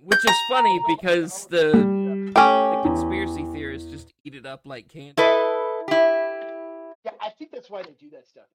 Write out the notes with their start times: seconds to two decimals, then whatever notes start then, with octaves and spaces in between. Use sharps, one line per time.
0.12 G6
0.27 A#5
1.74 G3
2.36 A3 C#4 G4
2.85 E2
5.17 E4 A4 B4 D#5
5.88 E4 G4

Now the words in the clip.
Which is funny because the the conspiracy theorists just eat it up like candy. Yeah, I think that's why they do that stuff.